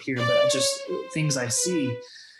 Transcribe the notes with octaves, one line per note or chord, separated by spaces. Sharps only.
D5
C#5
C5
B4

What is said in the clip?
here, but I just things I see,